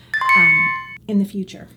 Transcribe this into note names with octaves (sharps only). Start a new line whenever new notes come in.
A6
C6
C#7